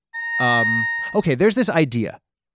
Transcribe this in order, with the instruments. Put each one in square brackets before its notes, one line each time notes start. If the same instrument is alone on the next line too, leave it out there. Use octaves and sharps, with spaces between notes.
[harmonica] A#5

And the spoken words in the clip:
um, okay, there's this idea